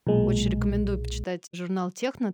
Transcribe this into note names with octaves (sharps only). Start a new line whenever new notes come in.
B1 A#2 G#3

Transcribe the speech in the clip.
Очень рекомендую почитать журнал Техно.